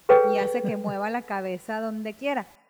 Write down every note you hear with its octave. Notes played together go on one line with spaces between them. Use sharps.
G#4 A4 B4 C#5 G5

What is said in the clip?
y hace que mueva la cabeza donde quiera.